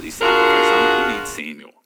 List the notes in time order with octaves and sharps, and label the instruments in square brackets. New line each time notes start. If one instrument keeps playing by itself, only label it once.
[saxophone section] D4 F4 F#4 G#4 A#4